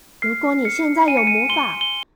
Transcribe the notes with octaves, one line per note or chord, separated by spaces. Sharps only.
F6 C7
F6 C#7
G#5 D#7
C#7
D#7
C6 G7
G7